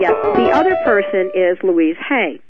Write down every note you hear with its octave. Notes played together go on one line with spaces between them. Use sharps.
A4
G#4
F#4
E5
F#5
E5
D5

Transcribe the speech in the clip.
yeah. oh, The oh. other person is Louise Hay.